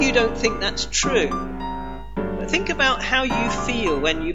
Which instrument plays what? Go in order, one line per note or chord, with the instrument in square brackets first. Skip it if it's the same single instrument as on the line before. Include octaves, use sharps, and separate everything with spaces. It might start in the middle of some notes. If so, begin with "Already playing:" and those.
Already playing: [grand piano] D2 C3 G3 A#3 D4
D6
D6
C2 C3 F#3 D6
D6
A#5
G2 F#3 A3 D4
D2 C3 G3 C4 A#5
C6
D6
C6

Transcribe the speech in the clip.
you don't think that's true, but think about how you feel when you